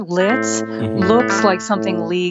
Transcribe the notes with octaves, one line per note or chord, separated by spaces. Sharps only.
B3
A2 C4
A2
A3
B3
G3
A3
A2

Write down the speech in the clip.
lit looks like something Lee